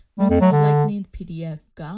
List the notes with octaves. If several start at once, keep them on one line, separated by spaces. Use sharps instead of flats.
G3
F2
F#3
D3